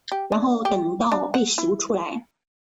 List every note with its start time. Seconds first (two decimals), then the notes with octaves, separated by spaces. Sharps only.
0.12 G4
0.32 D3
0.65 G4
1.12 D4
1.34 F#5
1.58 E4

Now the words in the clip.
然后等到被赎出来，